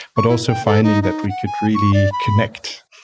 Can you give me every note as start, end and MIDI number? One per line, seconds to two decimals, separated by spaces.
0.16 0.27 85
0.29 0.44 64
0.48 0.63 79
0.66 0.81 69
0.83 1.02 63
1.02 1.29 63
1.29 1.45 78
1.46 1.66 80
1.75 1.94 85
1.94 2.12 74
2.12 2.41 83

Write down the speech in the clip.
but also finding that we could really connect,